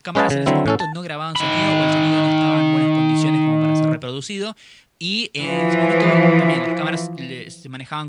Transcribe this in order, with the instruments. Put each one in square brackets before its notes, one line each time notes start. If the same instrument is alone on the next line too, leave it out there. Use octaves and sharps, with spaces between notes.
[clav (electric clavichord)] G#3 C#4 B4 D#5 F5 A5
C#3
D3 F#3 C4 E4
A2 C#4 A4
A5
[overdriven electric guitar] D#3 B5
[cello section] E3 F3